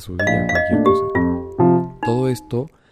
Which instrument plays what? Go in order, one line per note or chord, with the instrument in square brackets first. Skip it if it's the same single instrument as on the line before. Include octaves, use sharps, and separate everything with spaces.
[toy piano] D#5
[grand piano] A#1 [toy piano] F5
[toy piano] F5
D#5
[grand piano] A#2 A3 D4
[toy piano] G4
[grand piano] F2 [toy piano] F4
[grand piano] C3 F3
[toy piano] D#4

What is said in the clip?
su día, cualquier cosa. Todo esto